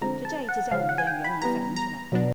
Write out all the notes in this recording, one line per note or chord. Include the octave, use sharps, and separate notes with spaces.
D3 F3 G#3 C4 A#5
A5
F#5
C#3 F3 G#3 C#4 F5
F#5
G#5
G5
B5
E3 G3 B3 A#5
A#5
B2 F#3 B3 D4